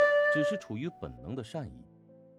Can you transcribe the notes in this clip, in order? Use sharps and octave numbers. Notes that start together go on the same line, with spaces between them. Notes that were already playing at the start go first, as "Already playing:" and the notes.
Already playing: D5